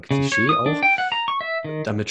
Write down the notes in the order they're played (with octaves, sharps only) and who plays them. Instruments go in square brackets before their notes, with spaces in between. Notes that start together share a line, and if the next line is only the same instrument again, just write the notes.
[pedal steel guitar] C#3
C#5
D#6
D4
G5
F#5
A#5
C#6
E5
D#3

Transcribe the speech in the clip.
Klischee auch, damit